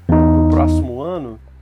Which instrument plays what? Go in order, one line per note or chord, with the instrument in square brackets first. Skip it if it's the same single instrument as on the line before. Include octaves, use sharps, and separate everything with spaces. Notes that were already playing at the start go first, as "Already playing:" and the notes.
[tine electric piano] E2 D#4